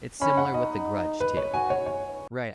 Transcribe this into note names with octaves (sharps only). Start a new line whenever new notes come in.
C#4 B5
F#5
D#4 D#5
B4
C#5
F#4 G#5
C#5
C#5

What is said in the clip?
It's similar with The Grudge too. Right.